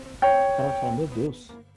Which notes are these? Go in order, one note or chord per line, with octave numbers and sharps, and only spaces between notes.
C#5 G5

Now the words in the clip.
o cara vai falar: Meu Deus,